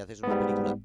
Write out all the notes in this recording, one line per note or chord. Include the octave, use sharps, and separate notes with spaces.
G#2 G3 B3